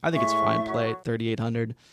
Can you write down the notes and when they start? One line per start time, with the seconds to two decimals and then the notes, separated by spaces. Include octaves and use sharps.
0.13 A2 G#3 E5 C#6
0.66 F#3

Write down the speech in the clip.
I think it's fine play 3,800.